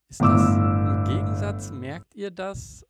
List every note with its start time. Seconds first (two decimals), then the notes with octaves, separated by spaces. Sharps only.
0.20 G1 A2 D6 E6